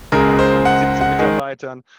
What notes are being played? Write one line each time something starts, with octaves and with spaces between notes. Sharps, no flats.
C#2 C#3 G#3 A#4
C5
F#5
F#5
D#3 G#3